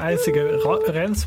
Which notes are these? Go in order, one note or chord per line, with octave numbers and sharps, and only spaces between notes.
G#4
B4
A4